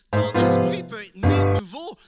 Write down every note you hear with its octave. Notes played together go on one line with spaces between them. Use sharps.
G#2
G#2 C3 F3 B3 F4
G1 G2 B2 D3 G3